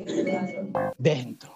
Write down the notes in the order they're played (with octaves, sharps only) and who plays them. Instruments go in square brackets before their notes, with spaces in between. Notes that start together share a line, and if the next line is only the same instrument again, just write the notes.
[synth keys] C#7
[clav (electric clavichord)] G1 [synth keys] C5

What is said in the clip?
Dentro.